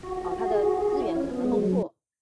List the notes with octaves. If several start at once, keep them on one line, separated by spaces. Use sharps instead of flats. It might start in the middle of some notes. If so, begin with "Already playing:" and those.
F#4
F#4
F#4
G#4
F#4
G#4
F#4
E4
C#4
B3
G#3
F#3